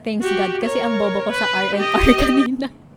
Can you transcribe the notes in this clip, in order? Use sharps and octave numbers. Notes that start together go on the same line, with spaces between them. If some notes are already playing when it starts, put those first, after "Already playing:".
F#4 G4
A#4 C#5
B4
G4 D#5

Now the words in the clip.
Thanks God kasi ang bobo ko sa R&R kanina.